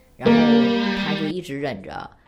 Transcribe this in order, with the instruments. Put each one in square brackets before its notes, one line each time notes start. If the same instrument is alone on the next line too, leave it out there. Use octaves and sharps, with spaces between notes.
[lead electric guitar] G3 [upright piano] A#3